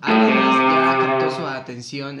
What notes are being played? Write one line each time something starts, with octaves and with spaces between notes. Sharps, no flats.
A2
C3